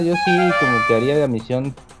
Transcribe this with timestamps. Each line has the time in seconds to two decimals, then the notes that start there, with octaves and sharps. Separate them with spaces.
0.14 G#5
0.26 G5
0.38 F5
0.50 D5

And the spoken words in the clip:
Yo sí como que haría la misión.